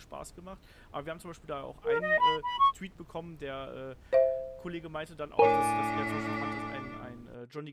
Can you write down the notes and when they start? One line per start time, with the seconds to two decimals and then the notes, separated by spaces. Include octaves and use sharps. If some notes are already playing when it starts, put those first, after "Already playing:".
1.86 A#4
2.01 D#5
2.20 B5
2.44 B5
2.59 C#6
4.13 C5 E5
5.39 A2 D4 A#4 C#5 G#5